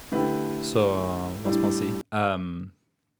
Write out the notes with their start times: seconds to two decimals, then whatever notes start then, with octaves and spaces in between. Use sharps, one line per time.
0.12 D3 A3 E4 G4 B4
1.45 A2 G3 D4